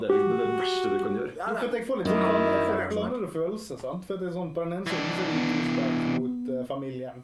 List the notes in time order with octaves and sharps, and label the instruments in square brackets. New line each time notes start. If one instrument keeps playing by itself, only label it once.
[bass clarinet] F#4 [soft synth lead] G4
[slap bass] F#2 F#3 [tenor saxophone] D#3 [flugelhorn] E4
[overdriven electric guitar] E3 D4
[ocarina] B3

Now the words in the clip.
Det er liksom det, er det verste du kan gjøre. Ja, for jeg får litt sånn bland, blandede følelser. sant? For det er sånn, På den ene siden så er de douchebags mot eh, familien